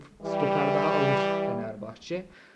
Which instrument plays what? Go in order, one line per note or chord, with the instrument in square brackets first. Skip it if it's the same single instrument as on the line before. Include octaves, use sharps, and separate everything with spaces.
[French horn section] E3 G3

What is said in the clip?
stoper daha alır Fenerbahçe.